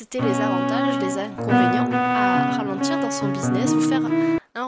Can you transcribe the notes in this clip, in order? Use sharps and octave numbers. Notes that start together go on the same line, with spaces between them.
B2 C#4
A#2
B2 B3
B3
C#3
C#4
C#3
B2
D#3 D#4
E4